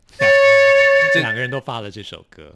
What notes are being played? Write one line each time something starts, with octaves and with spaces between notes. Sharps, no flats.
C#5 A6